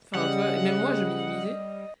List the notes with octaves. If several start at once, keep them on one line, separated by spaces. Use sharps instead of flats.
C#3 G3 D#5 F#5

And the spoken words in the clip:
Enfin, tu vois, et même moi, je minimisais.